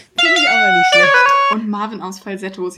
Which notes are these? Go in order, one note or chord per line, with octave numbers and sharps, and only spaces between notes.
F5
E5
F5
F#5
D5
C#5
B4
C#5